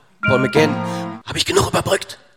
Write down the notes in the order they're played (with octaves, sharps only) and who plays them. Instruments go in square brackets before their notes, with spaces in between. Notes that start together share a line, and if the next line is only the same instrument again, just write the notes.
[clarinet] G#3 [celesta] F6 D7 F7
[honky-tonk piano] A2 A#3 A#5 [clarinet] F3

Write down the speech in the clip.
Paul McGann. Habe ich genug überbrückt?